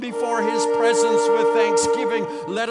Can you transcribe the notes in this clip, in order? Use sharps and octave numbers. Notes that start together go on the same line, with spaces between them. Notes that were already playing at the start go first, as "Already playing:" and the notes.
D4 A#4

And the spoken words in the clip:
before his presence with thanksgiving. Let